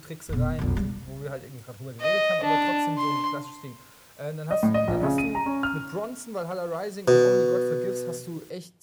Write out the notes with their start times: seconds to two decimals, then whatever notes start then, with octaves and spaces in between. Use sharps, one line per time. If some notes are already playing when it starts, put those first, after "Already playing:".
0.29 F1 B2
0.59 B1 F2
0.77 G3
2.01 D#5
2.43 D4
2.98 C6
4.51 D#5
4.63 A2
4.74 D#5
4.88 A#1
5.03 C#3
5.18 D#7
5.35 A#5
5.46 C#4
5.63 F6
7.08 B2